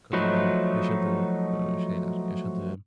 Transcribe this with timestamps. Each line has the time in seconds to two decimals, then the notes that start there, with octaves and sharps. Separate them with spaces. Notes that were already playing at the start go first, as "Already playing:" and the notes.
0.13 F3 F#3 A3 D#4 B4